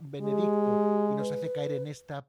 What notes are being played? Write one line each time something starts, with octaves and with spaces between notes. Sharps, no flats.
G#3 G4
B4